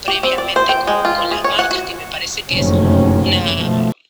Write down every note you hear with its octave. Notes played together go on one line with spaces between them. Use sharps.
G4
C4
D5
C5
G5
G#3
F4
G#4
C#5
F#5
F#4
F#1 F2 A2 C3 D#3 C#4
B2 F3 A3